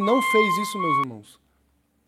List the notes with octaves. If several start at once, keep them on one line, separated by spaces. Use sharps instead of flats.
C#6
C6
C#6